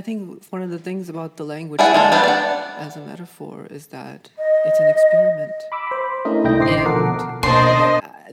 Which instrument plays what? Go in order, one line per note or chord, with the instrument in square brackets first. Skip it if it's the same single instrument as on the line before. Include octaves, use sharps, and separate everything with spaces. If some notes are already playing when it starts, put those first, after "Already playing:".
[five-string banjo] E4 G#4 D5 E5 F#5
G#3 A#3 A4
G3 A3 B3 D4
D5 F#5
[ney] D#5
[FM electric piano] B5 D6 E6
C5 B5
A3 C#4 D4 E4 A#4 D#5
C2 A3 D#4 E4 G5 A#6
A1 D3 C5 D#5 D6 C7
B2 F3 A4 A#4 F#5 D6
[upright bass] B2 [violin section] A#3 D4 C5 [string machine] D#5 [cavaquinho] C6